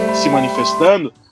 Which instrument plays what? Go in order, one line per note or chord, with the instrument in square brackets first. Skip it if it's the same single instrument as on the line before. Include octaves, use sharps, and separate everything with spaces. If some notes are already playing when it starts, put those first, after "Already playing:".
Already playing: [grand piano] G3 A3 [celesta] C5
[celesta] B5
G5
C6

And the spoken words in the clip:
se manifestando.